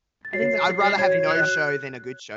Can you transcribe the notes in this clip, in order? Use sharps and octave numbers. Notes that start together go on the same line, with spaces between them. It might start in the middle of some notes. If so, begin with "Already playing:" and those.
A6
F#4 C#5 C7
C7
F#4 C#5 G#6
F#6